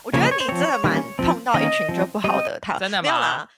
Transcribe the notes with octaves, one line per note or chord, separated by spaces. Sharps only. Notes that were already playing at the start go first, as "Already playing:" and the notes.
C#3 F3 A#3 C#4 C#5
D#5
C#5
C5
F3 C4 C#5
D#3 G3 A#3 C#4
F3 C4
D#3 A#3 C#4 D#5
F3 C4
G3 C4 D#5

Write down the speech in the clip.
我觉得你真的蛮碰到一群就不好的他，真的吗没有啦。